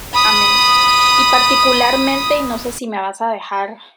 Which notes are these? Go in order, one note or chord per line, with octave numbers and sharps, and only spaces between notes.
B5 D#6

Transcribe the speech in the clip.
Amén. Y particularmente, y no sé si me vas a dejar